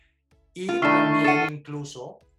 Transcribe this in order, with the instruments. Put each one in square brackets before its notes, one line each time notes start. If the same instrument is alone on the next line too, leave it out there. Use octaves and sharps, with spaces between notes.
[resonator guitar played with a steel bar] F4
[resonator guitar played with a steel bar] D#3 A3 [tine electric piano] D4 E4 E5 [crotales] C#6 F6 C7
[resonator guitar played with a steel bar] A4 F#5 [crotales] A6 D#7